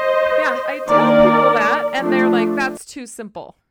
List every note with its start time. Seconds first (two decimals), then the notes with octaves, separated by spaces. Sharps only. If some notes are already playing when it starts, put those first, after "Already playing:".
Already playing: C5 D#5
0.87 D#3 A#3 D4 A#4 D5
1.97 F3 A3 D4